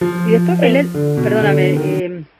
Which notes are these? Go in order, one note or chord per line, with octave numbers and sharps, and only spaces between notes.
F3
D3
B2
D3
D#3